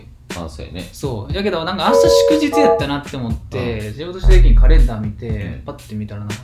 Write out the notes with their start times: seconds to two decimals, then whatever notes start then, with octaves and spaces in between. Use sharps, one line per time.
1.84 A#4 C#5 B5
2.52 A#4 E5 G#5 D6
4.23 E1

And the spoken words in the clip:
ん。あ、そうやね。そう。やけど、なんか明日祝日やったなって思って、仕事した時にカレンダー見て、うんパッて見たら、な